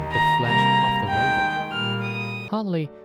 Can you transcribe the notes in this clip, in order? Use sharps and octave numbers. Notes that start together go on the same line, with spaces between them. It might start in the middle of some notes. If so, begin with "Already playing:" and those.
Already playing: D#2 D#3 A#3
A#5
C3 G3 A#3 A#5
D#2 D#3 G#3 G5
A#2 G3 A#3 F6
D#6